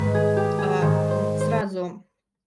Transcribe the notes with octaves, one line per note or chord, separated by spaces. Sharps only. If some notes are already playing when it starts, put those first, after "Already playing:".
Already playing: G#2 D#3 B4
G#4
G4
G#4
G#2 D#3 C5
C5
C5